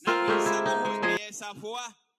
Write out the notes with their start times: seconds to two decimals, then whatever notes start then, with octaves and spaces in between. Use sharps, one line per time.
0.07 C4 F4 A#4
0.28 G#3 A3 G4 A#4
0.46 E4
0.66 D#4
0.85 G#3
1.02 F3 G#4 D#5